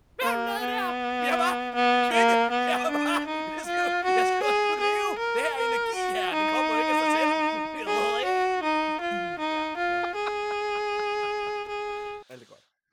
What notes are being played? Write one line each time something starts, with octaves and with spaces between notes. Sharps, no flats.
A#3
B3
B3
A#3
B3
D4
D#4
F4
F#4
G#4
G#4
A#4
A#4
F#4
D#4
G#4
F#4
D#4
F4
D#4
F4
G#4
G#4